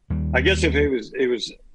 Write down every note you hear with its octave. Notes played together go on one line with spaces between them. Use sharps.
D#2 G3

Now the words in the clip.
I guess if he was he was